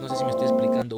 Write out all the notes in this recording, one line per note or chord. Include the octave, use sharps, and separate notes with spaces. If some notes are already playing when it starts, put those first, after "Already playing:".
Already playing: G#2 E4
C4
A#2 F3